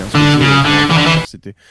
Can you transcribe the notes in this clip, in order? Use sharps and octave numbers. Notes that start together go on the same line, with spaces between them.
D3
C#3
D3
E3
D3
E3